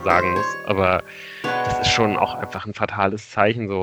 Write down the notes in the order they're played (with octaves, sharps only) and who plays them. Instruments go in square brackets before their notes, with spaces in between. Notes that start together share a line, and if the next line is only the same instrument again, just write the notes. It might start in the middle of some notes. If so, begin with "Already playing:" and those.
Already playing: [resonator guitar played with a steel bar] D#3 G3 C4 F4
[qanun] C5
C#5
[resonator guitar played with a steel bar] B2 G#3 B3 D4 [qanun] C#5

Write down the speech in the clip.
sagen muss. Aber das ist schon auch einfach ein fatales Zeichen so.